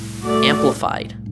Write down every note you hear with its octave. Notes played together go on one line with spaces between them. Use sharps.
A3 F#4 D5